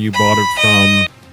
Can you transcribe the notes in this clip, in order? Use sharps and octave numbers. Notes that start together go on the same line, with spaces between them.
B5
D#5